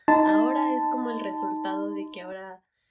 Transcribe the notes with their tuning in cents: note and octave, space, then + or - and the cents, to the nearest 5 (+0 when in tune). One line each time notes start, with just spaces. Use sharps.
D#4 +0 A5 +0 C6 -40